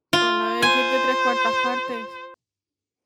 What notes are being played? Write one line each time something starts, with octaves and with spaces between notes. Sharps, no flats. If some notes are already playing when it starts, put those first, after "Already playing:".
F4
C5 G#5